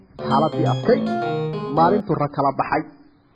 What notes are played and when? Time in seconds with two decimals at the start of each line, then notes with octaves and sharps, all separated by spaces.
0.19 D2
0.31 C6
0.53 C3
0.66 G#5
0.84 A1
1.07 F4
1.22 D#3
1.53 G#3
1.77 E2